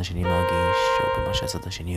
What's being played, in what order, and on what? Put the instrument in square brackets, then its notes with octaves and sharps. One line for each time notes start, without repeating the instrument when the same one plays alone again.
[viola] A#4 [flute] C5